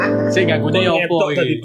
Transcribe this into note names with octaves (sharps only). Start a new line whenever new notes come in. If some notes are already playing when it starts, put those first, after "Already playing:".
Already playing: A2 G3 B3 D4 B4 C5
A2